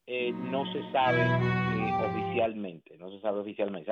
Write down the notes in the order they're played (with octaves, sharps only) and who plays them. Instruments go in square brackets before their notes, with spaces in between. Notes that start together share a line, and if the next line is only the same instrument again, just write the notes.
[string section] A#2 F#3 D#4
E2 B2 F#3 E4
F#4
G#2 F3 G4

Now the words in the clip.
no se sabe oficialmente, no se sabe oficialmente.